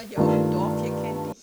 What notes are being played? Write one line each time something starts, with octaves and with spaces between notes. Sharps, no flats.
G2 D#3 A3 D4 F4